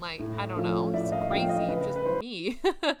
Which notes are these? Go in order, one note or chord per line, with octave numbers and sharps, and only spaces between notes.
A2
F3 A3 C#4
A2 D5 E5
D#5 F5
F3 A3 C#4 F5 G5
D#5 F5
C#3 B4
B4
E3 C5